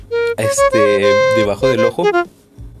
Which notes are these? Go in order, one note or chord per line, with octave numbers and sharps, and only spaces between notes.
A#4
C#5
C#5
C5
C#5
C5
C5
C5
C5
G#4
F4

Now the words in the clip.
este debajo del ojo